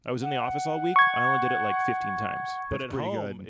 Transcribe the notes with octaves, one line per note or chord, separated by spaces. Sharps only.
F#5
C#6 G#6